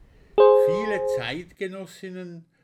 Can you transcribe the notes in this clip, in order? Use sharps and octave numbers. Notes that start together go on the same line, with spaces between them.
G#4 C5